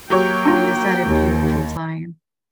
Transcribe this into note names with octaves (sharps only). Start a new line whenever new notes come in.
F#3 A#3 G4 C#5 G5
D4 D#4 F4
D#2